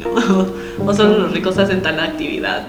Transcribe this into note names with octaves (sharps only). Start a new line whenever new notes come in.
F4 A#4
G#2 D3 G3
F#3 G#3 A#3 F#4
F2 A#2 G3
D#4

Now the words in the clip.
¿no? o solo los ricos hacen tal actividad,